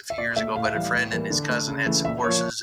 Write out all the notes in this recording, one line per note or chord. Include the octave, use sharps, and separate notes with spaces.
E5
A#2 D5
A3 E5
A2 F5
E5
E3 G3 F5
A2
E3 G3 A#3
D3
A3
C#3
E3 A3
A#2 E5
F3 A#3 C#5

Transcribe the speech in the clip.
a few years ago. But a friend and his cousin had some horses